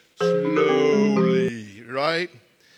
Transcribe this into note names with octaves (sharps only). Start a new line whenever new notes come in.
F3 G#4 C5
D#4
G4 A#4
C4
G#3
F3 G4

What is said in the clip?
slowly, right?